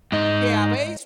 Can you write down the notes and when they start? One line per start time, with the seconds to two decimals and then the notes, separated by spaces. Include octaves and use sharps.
0.12 G#2 D#4